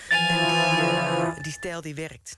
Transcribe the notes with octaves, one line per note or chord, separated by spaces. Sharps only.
E3 F3 G#5 F6 A6